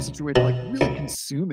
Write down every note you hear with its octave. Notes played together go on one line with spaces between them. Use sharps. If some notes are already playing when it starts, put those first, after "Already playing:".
Already playing: C#2
B2
C#2